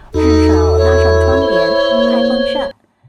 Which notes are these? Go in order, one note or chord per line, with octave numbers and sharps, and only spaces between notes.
E2 D#4 F#4 A4
E4 C#5
C5
A#3